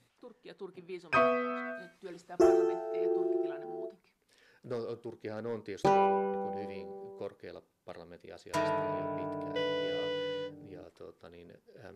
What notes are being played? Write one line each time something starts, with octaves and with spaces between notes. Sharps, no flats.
B3 E5 C#6 D#6 G6 D#7
F4 F#4 A4 E5 G5
G3 B4
G2 D3 D#3 A4 E5 B5
B4